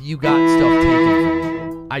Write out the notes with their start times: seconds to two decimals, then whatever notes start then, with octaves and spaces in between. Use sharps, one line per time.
0.24 E3 E4